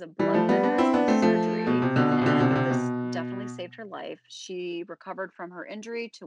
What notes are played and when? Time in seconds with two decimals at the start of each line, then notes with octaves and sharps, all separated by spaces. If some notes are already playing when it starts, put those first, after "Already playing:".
0.19 E3 G3
0.34 F3 A3
0.49 G3 B3
0.63 B3 D4
0.78 C4 E4
0.94 B3 D4
1.08 A3 C4
1.22 F3 A3
1.67 B2
1.82 C3
1.96 B2 D3
2.11 B2
2.22 C3
2.26 B2 D3
2.40 C3
2.51 D3
2.56 C3
2.70 B2